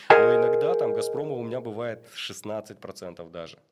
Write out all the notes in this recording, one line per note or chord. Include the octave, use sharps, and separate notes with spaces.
G#4 A#4 C5 D#5 F#5 G#5